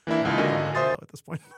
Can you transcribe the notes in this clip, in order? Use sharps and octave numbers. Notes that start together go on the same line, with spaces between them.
E3 A#3 D4 E4
C#2 D#4 F4
D3 F#4 A#4 D#5 G#5
C5 E5 C6 D#6 A6